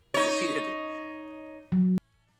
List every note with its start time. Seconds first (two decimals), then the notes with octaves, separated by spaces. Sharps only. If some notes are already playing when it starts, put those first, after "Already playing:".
0.14 D#4 C#5
1.72 F#3